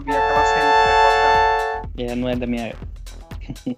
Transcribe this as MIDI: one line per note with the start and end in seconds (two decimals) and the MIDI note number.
0.10 1.80 69
0.10 1.80 73
0.10 1.80 77
0.10 1.80 78
0.10 1.80 80
0.10 1.80 81